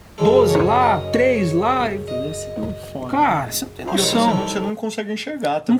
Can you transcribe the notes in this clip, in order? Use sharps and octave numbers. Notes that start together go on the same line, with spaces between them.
F#2 C#3 G#3 A4
C#5
D#5
C#5
D#5
C5
C2 C3 D#3 C#5
A4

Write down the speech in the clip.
12 lá, 3 lá. Deve ser foda. Cara, você não tem E outra, noção. você, não, você não consegue enxergar Não também.